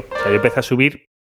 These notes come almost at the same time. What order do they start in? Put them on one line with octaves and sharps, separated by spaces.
C5 D5 A#4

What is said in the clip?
O sea, yo empecé a subir,